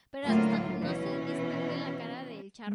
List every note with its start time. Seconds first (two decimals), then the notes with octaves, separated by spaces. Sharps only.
0.24 D2 A2 F#3 A#3 F4
0.80 B2 E3 C#4